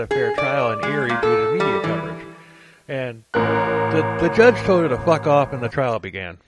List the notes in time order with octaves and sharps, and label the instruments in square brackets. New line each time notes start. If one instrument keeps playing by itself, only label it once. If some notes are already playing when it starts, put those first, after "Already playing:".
[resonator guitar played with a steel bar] G#4
D5
G#3
A#2
A4
G3
E3
[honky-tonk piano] A1 A#4 F#6